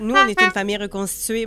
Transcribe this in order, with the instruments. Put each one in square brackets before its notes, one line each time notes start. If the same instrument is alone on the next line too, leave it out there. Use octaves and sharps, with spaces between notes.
[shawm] G4
F#4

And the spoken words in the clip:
Nous, on est une famille reconstituée.